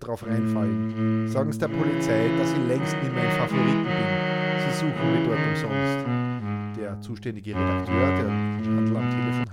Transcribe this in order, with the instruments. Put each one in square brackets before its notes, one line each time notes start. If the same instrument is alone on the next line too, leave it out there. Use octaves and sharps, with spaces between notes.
[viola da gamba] A2
A2
C#3 E3
D#3 F#3
D#3 F#3
E3 G#3
D#3 F#3
C#3 E3
D#3
C#3
B2
G#2
F#2
F#2
G#2
A2
B2